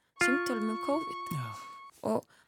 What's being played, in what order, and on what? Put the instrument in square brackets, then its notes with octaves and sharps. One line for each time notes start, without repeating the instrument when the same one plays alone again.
[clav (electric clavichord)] F4 [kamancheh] C#6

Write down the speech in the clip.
símtölum um COVID. Já, og